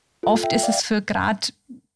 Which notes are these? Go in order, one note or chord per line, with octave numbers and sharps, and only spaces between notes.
F4 A4
E5 G5
D5 F5